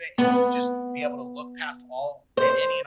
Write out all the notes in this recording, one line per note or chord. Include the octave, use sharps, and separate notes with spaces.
B3
C5